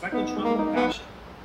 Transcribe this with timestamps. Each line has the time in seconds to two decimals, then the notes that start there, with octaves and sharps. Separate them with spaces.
0.12 B3 D#4
0.37 G#3
0.44 A#3
0.59 D#4
0.76 B3